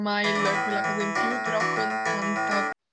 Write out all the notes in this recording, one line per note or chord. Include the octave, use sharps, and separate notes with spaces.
E3 E4
E3 D4
B3 E4
A2
A2
E3
E3
A2 D4 F#4
A2
E3
E3 D4 F#4
A2
A2
E3 E4 A4
E3
A2
A2 A3 D4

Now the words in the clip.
mile, quella cosa in più, però con tanta